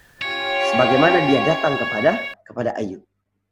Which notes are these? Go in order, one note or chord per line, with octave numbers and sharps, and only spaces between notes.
C#4 F4 G4 C#5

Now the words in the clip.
sebagaimana dia datang kepada kepada Ayub.